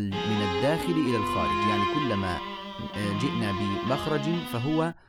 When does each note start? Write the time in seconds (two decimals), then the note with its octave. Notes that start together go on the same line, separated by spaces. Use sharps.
0.13 F3 G#4
0.36 C4
0.59 D4
0.79 D4
0.83 C4
1.06 B3 F4
1.38 G#3
1.69 G3
2.93 G3 F4
3.02 F3
3.11 D#3
3.18 F3
3.41 G3
3.86 G#3
4.33 B3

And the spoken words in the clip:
من الداخل إلى الخارج، يعني كلما جئنا بمخرج فهو